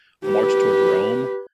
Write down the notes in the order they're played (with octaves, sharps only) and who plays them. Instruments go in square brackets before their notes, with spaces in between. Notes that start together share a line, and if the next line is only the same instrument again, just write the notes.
[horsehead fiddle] G4 B4